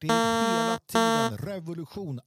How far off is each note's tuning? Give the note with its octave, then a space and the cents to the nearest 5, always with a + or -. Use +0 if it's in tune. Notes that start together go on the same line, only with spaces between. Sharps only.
A#3 -35
A#3 -45